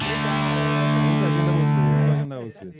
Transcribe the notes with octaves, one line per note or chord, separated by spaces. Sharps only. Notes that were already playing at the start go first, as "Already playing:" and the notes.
D3 A3